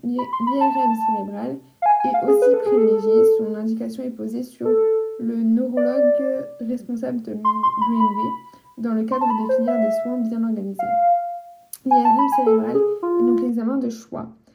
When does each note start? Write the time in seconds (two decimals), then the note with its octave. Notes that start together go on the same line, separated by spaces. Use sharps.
0.19 B5
0.33 C6
0.47 B5
0.61 A5
0.75 A5
1.82 F5
1.86 G#5
2.00 G#5
2.14 F5
2.28 G#4
2.42 B4
2.54 A4
2.66 G#4
2.78 A4
4.65 A4
5.77 D5
7.45 C6
7.63 C6
7.81 B5
8.00 B5
9.12 C6
9.21 A5
9.30 B5
9.49 C5
9.67 E5
10.79 F5
11.91 G#5
12.05 A5
12.19 B5
12.32 G#5
12.46 A4
12.75 G#4
13.03 F4